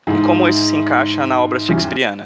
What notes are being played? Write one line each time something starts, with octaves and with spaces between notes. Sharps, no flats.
G#2 E3 G#3 E4
E2 E3 G3 C#4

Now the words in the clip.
E como isso se encaixa na obra shakespeariana?